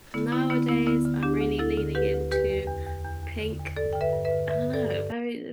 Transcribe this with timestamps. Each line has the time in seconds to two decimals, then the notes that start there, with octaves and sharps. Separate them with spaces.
0.14 D3 B3 E4
0.32 D3 B3 E4
0.50 D3 B3 E4
0.68 D2 B3 E4
0.87 D3 B3 E4
1.05 D3
1.23 D2 D4 G4
1.41 D2
1.59 D2 E4 A4
1.77 D3
1.95 D2 G4 B4
2.14 D2
2.32 E2 G4 B4
2.50 E2
2.68 E2
2.86 E2
3.04 E2
3.23 E2
3.40 D3
3.59 E2
3.76 G2 A4 D5
3.93 D3 G5
4.01 B4 E5
4.13 G2
4.25 B4 E5
4.31 D3
4.49 D3 B4 E5
4.67 G2
4.74 A4 D5
4.85 G2
4.91 D5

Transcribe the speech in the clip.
nowadays I'm really leaning into pink. I don't know, very,